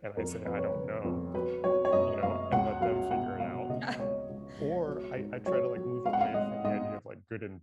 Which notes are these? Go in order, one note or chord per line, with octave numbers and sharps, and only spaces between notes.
F2 A#4
F2 B4
C#5
B4
C#3
F2
F#3 B4
F#3 C#5
C#5
F#2 D#5
F#2 F5
C#2 F#5
F#3 F5
B2 F#5
B2 F5
C#3 D#5
C#2 C#5
C#2
C#2
F#3
G#2
F#3 C#5
F#3
G#3 F5
F#5
F5
G#3 D#5
G#2 D#5